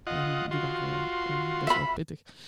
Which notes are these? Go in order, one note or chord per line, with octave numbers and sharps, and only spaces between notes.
F4 D#5 F#5
F4 F#4 C6
E5 B5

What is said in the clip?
En die waren eh, best wel pittig.